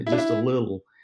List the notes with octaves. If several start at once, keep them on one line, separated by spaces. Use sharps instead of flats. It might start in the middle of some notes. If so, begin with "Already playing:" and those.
E4
D4
E4